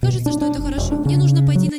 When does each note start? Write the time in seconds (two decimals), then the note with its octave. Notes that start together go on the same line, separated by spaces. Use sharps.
0.03 B2
0.26 D4
0.41 D4
0.57 F#1
0.78 E1
0.92 D4
1.05 C#3
1.55 F#3